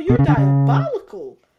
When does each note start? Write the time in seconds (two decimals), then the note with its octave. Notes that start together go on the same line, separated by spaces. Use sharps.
0.10 B2
0.19 C#3
0.28 D3
0.37 C#3